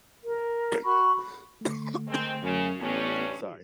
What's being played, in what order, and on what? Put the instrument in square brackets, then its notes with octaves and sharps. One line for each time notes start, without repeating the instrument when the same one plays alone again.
[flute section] A#4
F#4 B5 C#6
[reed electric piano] D3 A3
[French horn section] D#3 G#3 C4
[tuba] F#2 [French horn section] C#3
[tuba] A1 [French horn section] G2 C#4 [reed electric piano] B3